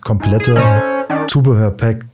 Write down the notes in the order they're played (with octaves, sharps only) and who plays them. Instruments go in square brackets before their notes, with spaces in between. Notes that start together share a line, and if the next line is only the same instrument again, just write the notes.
[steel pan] D#4 E4 G#5
[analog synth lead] G#4
[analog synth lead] C#4 [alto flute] C5 [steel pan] D#5 A5 A#5
[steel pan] A4
[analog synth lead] D#3 [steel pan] C#4 D4 D5